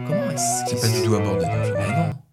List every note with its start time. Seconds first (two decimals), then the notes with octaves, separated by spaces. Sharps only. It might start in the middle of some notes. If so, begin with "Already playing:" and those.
Already playing: B2
0.12 D5
0.21 C#5
0.38 F5
0.52 F#5
0.67 B4
0.83 A2 F#4
0.94 F#4
1.03 F4
1.13 G#2 A4
1.28 B4
1.44 A2 F5
1.54 D5
1.64 B4
1.75 G#2 D5
1.89 F5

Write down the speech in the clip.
Comment est-ce C'est pas du tout abordé dans le film. ben non.